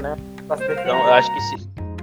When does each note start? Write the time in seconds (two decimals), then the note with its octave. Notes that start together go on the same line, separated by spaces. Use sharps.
0.60 C5
0.68 A#4
0.77 F5
0.85 F#5
0.93 A#5